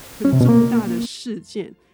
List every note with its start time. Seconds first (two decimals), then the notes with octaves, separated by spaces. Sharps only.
0.25 C#4
0.33 C3
0.41 B2
0.49 A#3